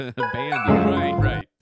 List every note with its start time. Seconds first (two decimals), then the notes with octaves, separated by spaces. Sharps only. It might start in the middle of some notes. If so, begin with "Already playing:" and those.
0.20 B4 G#5
0.52 F#5 C#6 D6 E6
0.68 F#2 C#3 G#3 A3 F4
0.97 F4
1.18 G#1 F#5